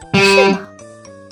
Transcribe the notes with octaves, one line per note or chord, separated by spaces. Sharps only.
G3